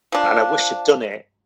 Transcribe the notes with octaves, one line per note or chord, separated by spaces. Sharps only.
F3 D4